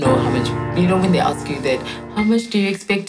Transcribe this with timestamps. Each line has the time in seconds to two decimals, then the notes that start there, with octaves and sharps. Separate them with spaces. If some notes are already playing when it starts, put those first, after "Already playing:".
0.05 D2 G2 A#2 F4 A#4
2.19 C7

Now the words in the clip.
know how much, you know, when they ask you that, how much do you expect